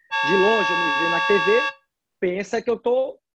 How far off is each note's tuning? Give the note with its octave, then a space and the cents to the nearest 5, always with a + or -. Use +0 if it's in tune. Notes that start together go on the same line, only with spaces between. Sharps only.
C#5 -25 A5 +25 C#6 +40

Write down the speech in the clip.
de longe, ou me vê na TV, pensa que eu tô